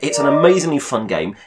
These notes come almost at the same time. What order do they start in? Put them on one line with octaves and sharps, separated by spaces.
D5 A#4 D6 D#5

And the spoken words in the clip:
It's an amazingly fun game.